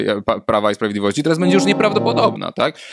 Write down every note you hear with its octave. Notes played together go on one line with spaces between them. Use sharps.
D#3 F#3 C4 C#4
A#2